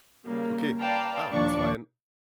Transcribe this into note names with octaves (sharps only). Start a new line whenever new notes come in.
C#3 G3 A#3
B4 D5 F5 G5 A5 A#5
D#2 A#2 F3 D4 D5 C#6